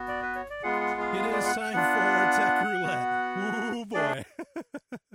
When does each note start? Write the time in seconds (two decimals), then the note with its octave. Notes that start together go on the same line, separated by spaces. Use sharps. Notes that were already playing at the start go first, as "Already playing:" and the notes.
Already playing: B3 F#4
0.08 D5
0.22 B4
0.35 C#5
0.50 D5
0.63 G#3 B3 F4 G#4 F#5
0.81 F#5
1.00 F5
1.18 F5
1.33 D5
1.46 F#5
1.60 F#5
1.73 B3 D4 F4 F#5
2.84 B3 F#4
3.94 A3 D4 G#4 D5